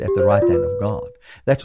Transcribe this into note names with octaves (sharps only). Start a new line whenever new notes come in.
G4
C5
D5
F4
B4